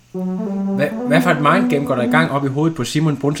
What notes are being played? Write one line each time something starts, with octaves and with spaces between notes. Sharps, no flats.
F#3
A3
G3
A3
B3
C4
B3
A3
B3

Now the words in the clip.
Hvad, hvad for et mindgame går der i gang op i hovedet på Simon Bruns